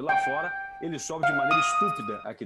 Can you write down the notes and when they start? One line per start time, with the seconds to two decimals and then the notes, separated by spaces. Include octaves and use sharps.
0.09 G5
1.23 F5
1.51 D#6